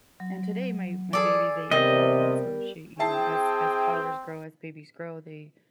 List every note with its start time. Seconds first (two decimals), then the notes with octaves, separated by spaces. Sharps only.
0.20 F#3
1.13 G#4 A4 D5
1.71 C3 G3 B3 A#4 D#5
2.99 C4 E4 G#4 G5 A5 C7